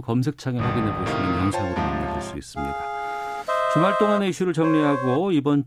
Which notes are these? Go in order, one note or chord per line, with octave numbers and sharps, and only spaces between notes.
G#1 C#2 G2 D#6
A2 C3 D#3 F4 A#4 D#5
F4 C5 C#5 G5 A5
G#2 C3 F3 F5
G#4 F5
C5 D#5 E5
C5 C#5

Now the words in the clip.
검색창에 확인해 보시면 영상으로 만나실 수 있습니다. 주말 동안의 이슈를 정리하고 이번